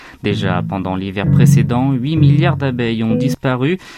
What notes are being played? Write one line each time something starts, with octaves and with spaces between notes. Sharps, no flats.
A2 E3
F#2 C#3 E3
F#2 C#3 E3
D#3 B3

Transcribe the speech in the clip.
Déjà pendant l'hiver précédent, 8 milliards d'abeilles ont disparu